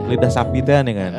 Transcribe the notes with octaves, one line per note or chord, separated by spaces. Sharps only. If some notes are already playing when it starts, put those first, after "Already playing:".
Already playing: G1 G#4
F2 E3 A#4
E5
F1 C#5
E2 C#3 E5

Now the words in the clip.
Lidah sapi teh nih kan.